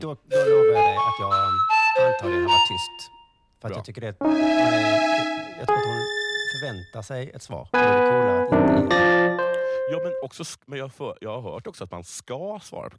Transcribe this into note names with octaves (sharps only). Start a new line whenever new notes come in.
C5
A4
G#5
C#6
E6
A5
C5
F4
A#5
C#4 D#4 E5 G#5
G#4 A6
B3 B4 G#5
F#2 C3 D#3 D4
F3 D5 A6 A#6
C5